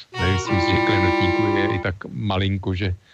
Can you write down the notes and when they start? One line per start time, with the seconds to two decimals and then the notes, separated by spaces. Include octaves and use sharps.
0.14 B2 F#4 A#4
0.46 G3 E4 F4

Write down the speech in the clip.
Nemyslím si, že klenotníku je i tak malinko, že